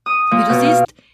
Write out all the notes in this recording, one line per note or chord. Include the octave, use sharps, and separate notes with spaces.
D#6
A#2
B2
F5